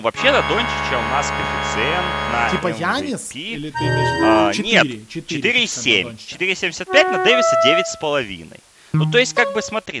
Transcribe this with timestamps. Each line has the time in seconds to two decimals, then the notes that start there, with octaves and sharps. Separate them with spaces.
0.16 D2 G#3 C#5 G#6
3.75 E2 B2 A#5 G6
4.17 E4
6.89 F#4
7.30 E5
8.94 D#3
9.37 C#5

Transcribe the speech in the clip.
вообще на Дончича у нас коэффициент на Типа MVP. Янис? Или ты имеешь в виду? А, 4, нет, 4,7. 4,75 на Дэвиса 9,5. Ну, то есть, как бы, смотри,